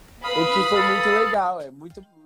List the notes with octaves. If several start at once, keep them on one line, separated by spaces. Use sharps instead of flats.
B4 F5 B5 D#6
A4